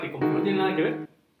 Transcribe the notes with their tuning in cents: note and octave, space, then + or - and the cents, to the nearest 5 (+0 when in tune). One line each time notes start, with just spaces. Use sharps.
D#3 +0 G#3 +0 F#4 +0